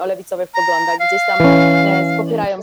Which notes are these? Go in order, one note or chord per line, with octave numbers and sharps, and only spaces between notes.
A#5
F5
E3 C#4